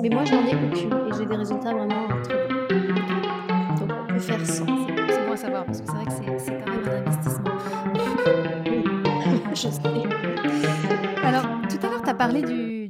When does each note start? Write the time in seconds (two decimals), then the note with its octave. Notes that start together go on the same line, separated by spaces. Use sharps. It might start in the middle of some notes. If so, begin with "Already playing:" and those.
Already playing: F3
0.11 D3
0.26 G#4
0.32 C4 A4
0.52 D3
0.72 F3
0.91 C4
1.11 B2
1.31 B2
1.51 C4
1.71 C4
1.90 G#3 G#4
2.10 B2
2.30 C4
2.50 C4
2.70 F#3 G4
2.89 F#3
2.96 G#4
3.09 F#3 G4
3.23 G#4
3.30 F#3
3.49 F#3 A4
3.69 D#3
3.89 A#3
4.09 F#3
4.29 E3
4.49 E3
4.68 C4
4.88 E3
4.97 A4
5.08 C4 G#4
5.28 C4
5.48 C4
5.68 A2
5.88 D#3
6.07 C3
6.27 C3
6.48 C3
6.67 G3
6.86 C3
7.06 D#3
7.26 C3
7.46 G3 G#4
7.66 G3
7.73 A4
7.86 G3
7.95 A4
7.99 A#4
8.06 C4
8.18 B4
8.26 E3 C5
8.45 E3
8.66 E3
8.85 G3
9.05 D3 A#4
9.25 F3
9.45 G#3
9.65 D3
9.85 D3 A#4
10.05 G#3
10.11 A4
10.24 F3
10.37 G#4
10.44 D3
10.63 D#3 G#4
10.84 G3
10.90 G#4
11.04 G3
11.17 G4
11.23 D#3
11.44 A#3
11.63 G3
11.83 A#3
12.03 G3
12.23 E3
12.43 E3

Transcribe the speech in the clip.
mais moi je n'en ai aucune et j'ai des résultats vraiment très bons. OK. Donc on peut faire sans. C'est bon à savoir parce que c'est vrai que c'est quand même un investissement. Oui, je sais. Alors, tout à l'heure, tu as parlé du